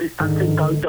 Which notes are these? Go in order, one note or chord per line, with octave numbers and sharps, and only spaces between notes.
G#2 D3 D#3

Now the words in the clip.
está sentado y está